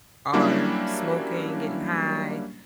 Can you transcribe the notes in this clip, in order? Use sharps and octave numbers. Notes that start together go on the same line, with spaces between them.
F#3 G3 A#3 C#4 D4 E4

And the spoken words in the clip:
Are smoking, getting high,